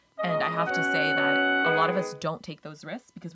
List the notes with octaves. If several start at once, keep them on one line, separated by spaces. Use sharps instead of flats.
A#2 G#3 C#4 D#5
B2 F#3 C#4 F#5
B2 F#3 C#4
D#3 G#3 B3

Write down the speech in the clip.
And I have to say that a lot of us don't take those risks because